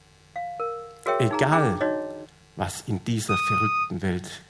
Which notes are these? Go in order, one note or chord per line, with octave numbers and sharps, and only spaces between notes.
F5
A#4
F#4 G#4 A#4 C#5 E5 G5
D#4 G#4 A#5
D4 G#4 G5 D6
D#4 F#4 C#5 D#5
D#6